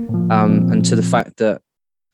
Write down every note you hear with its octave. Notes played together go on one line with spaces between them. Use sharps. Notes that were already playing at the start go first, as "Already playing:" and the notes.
Already playing: A#3
A2 F3
A#2 F3 C4